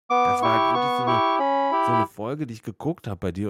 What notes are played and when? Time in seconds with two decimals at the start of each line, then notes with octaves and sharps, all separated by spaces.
0.10 B3 D6
0.42 E4 G4 C#6
0.74 B3 C#6
1.07 E4 G4 C#6
1.39 C#4 B5
1.71 E4 G4
1.93 B5